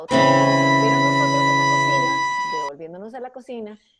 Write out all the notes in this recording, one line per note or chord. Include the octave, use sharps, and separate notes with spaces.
C#3 E3 C4 B5